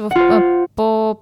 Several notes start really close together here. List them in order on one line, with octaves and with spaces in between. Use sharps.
F#5 F4 C5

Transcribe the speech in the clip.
в по